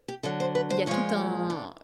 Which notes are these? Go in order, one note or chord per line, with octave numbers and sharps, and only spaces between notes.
G4
D3 F#3 A4
C5
B4
C5
A#2 F3 G#3 C#5
D3